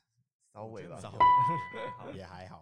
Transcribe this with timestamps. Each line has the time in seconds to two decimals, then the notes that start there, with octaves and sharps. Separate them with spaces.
1.20 B5